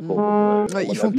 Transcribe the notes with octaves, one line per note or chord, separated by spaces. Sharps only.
G#3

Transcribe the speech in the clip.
Mm. Ouais, ils font avis.